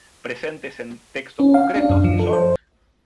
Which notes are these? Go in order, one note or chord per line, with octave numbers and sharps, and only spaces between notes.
C#4
F5
D4
F#2
F3
A4
C5